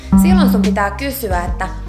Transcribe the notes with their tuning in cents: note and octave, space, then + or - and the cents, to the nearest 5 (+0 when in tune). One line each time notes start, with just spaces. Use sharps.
G3 -30